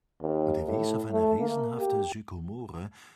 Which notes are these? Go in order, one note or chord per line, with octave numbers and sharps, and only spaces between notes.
D#2
A2
A3
A#3
G4